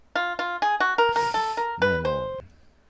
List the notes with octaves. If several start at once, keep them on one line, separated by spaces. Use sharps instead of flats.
F4
F4
G#4
F#4
A#4
A#4
A4
A#4
B4
C5